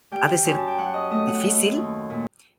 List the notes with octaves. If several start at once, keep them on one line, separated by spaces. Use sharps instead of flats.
G3 G5
F#2
A5
G5
F#3 F#5
D#5
A3 D#5
F#5
A3 F#5
D#2
A#2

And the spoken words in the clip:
ha de ser difícil